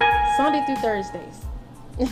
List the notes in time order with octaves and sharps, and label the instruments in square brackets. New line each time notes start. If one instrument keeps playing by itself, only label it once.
[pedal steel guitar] A#4 G#5